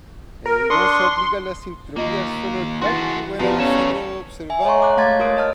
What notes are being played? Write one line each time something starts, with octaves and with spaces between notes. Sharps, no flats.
A#4
D4 C6 C#6 D#6
D#3 A#3 F4 D#5
E3 F#4 G#4 C6 A6
E2 F3 B3 F#4 G4 D5
C#4 A4 C#5 F5 E7
E5 G#5
C#5 D#5 F#5 A#5 C6 C#6
C#5 D6 F#6
A3 F5 A5 C6 G#6 A6
F#4 A#4 C#5 D#6 D7
D#5 A5 F6